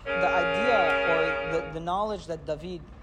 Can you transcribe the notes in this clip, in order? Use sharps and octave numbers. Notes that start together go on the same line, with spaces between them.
C#3 C#4 A#4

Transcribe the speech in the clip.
the idea or the, the knowledge that David